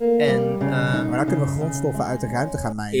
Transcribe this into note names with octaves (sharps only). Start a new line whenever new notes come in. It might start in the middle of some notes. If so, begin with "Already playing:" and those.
Already playing: A#3
G3
C#3
D#4
C#3
C#3
G#3
C#4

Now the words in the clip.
En eh, Maar dan kunnen we grondstoffen uit de ruimte gaan mijnen.